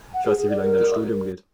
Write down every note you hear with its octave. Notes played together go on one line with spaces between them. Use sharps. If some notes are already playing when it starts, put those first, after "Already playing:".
F#5
G#4
G#4
D5
A#4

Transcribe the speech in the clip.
Ich weiß nicht, wie lange dein Drei. Studium geht.